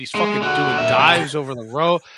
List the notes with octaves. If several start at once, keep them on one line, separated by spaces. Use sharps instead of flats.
G#3
D3 F#4
A#2 E5
B1 G4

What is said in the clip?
He's fucking doing dives over the road